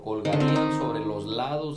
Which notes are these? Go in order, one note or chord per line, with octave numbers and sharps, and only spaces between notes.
D#3
D3
C4
D#3
D#4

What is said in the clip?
colgarían sobre los lados